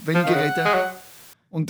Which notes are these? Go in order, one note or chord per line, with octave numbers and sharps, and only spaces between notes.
F3
D#3 F5
C#3 F#5
G#3
F#3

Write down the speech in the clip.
weniger reden und